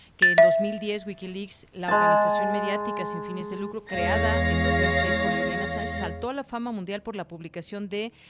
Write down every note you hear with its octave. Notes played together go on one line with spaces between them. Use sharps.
A6
E5
G#3 A5
E2 G#3 C#5 F5 A#6